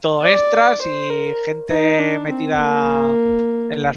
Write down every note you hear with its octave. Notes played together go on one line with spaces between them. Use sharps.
D5
C5
A#4
D#4
D4
C4
A#3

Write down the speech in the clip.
todo extras y gente metida en las